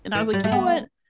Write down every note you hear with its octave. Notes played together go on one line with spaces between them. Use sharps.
E3
G3
A3
B3